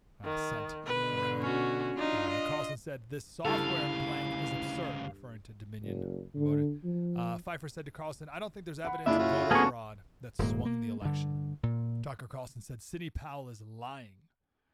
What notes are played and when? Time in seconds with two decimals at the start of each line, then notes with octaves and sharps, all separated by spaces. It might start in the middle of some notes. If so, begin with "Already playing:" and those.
0.25 D#3
0.86 B2 D3 B4
1.40 C#4 F#4
1.98 D4 D#4 F4
2.31 D#5
3.45 D2 G2 C#3 E4 A4 F5
5.83 F#1
6.35 D3
6.84 F3
8.85 F#5 B5
9.06 F#1 G#3 D4 E4 F4 E5 B5
9.19 C#4 F4 F#4
9.51 C2 D3 A#3 B3 G#4 A5 C#6
10.39 D#1 G#2 A#3
10.65 A#3
11.02 G2 D3
11.63 A#2